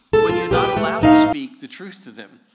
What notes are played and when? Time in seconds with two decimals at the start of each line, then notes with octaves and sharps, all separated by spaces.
0.13 A4
0.29 F4
0.51 G4 B4 G5
0.77 A3
1.01 A3 D#4 F5